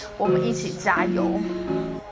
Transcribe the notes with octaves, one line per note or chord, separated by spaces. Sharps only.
D3 F3 A3 F#4
F#3 A#3 D#4 F4
E4
F4
E3 A3 C#4 F#4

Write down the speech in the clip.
我们一起加油。